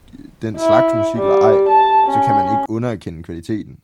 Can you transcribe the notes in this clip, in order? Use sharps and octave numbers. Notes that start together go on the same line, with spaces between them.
E4
G3
A5
C#4